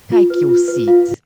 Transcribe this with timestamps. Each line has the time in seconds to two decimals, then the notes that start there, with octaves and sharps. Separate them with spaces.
0.12 F4
0.30 B4
0.49 F4
0.68 B4
0.87 F4 F5